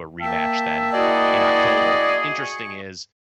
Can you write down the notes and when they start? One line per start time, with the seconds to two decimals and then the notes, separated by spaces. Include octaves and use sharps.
0.21 A#3 E5 G5 A5
0.93 E4 F#4 G#4 D5 D#5
2.39 C#6